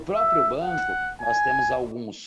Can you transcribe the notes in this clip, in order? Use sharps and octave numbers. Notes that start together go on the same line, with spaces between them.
E5
F#5
G#5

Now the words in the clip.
próprio banco, nós temos alguns